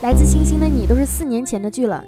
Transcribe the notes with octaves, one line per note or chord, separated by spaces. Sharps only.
C2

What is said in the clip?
来自星星的你都是四年前的剧了。